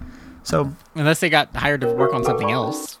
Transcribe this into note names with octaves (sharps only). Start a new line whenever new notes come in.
C#4 A#4 C#5
F#4 A#4 C#5 E5 F5 C#6
A4 B4 F#5 G5 A5 D6
D5 G#5 A5 B5 C#6
C#4 D#4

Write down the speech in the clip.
so Unless they got hired to work on something else.